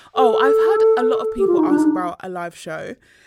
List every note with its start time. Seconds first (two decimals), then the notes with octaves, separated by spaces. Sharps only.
0.16 A4
1.38 G4
1.47 F4
1.58 D#4
1.69 D4
1.78 D#4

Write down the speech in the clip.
Oh, I've had a lot of people ask about a live show.